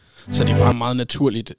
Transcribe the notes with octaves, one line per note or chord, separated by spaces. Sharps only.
G2 D3 B3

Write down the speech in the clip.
Så det er bare meget naturligt.